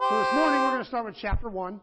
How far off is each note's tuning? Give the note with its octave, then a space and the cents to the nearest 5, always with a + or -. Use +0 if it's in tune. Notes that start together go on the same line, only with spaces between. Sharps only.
G4 +0 C5 +0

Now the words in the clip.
So this morning we're going to start with chapter one,